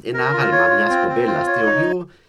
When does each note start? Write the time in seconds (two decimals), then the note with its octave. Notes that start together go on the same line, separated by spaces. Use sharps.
0.14 A#4
0.33 F4
0.52 C#5
0.70 F4
0.90 C4
1.08 C4
1.27 F4
1.47 C#5
1.66 D#4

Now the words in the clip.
ένα άγαλμα μιας κοπέλας, το οποίο